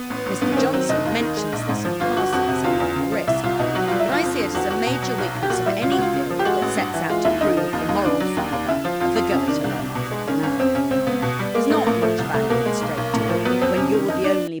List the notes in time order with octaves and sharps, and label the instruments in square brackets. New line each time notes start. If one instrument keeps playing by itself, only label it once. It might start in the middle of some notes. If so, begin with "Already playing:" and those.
Already playing: [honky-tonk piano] B3
A1
A1
G2 B3
C#4
D#3 C4
F#3 C4
F1 D#4
D#2
D#3
G#3
A#1
G#2
F3
G1 F4
G1 F#4
F2 F#4
C3
E2 F4
E2
C#3
F3
C2 E4
C2 F4
B2 D#4
F#3 F#4
G3 F4
E4
F#1 F4
F2
D3
E2 F#4
E2 F#4
B2
F#3
B1
B1
G4
A#2 F#4
G3 E4
C#2 F4
F#4
C#2 F4
C#3
F3
G4
G#3 F#4
A1
G2
E3
G#3 F4
D#2 E4
D3 D#4
F3
D#2
D#2
C#3 D4
F#3
D#2
D#2
C#3 E4
F3 F4
F2 F4
F2 F4
C3 C#4
D#3 D4
C2
C2
B2
G#3
D#3 C#4
G1 C#4
F2 C4
C3 C#4
C#2 C4
C#2 B3
B2
G3
G#3 A#3
A1 A3
A2 A#3
F3 A3
C2
C2 A3
B2 A#3
G#3
B1
B1
A2
F3
F#3 B3
F2 C4
C3 C#4
D#3
F2 D#4
D4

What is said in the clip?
Mr. Johnson mentions this in passing as a minor risk, but I see it as a major weakness of any theory that sets out to prove the moral fibre of the go it alone entrepreneur. There's not much value in straight talk when you're the only